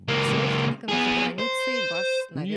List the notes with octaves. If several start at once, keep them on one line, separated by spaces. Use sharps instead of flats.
C#2 A#3
B3 G#4
C5